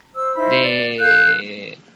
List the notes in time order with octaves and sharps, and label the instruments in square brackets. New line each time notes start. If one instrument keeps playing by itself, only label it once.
[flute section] C5 E6
D#4 E4 C5 B5
D5
A4 F5 F#6 G6